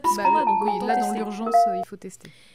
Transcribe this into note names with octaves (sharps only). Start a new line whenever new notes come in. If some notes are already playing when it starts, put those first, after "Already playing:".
F4 B5
A#5
F4
A5
G#4
G#5
C#5 F#5
F#4
A#4
F5